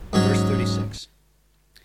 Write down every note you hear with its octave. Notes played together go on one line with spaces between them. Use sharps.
G#2 F#3 C#4 G#4